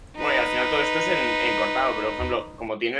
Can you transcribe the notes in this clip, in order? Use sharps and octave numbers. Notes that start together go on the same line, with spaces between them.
D#4 B4